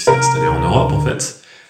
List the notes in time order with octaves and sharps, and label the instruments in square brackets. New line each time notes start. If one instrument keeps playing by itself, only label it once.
[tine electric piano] C3 [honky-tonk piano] A#4
[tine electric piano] D2
D3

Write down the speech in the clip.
s'est installé en Europe en fait.